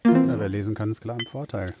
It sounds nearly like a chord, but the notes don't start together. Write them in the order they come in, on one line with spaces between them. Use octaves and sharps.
A#3 F4 E3 C4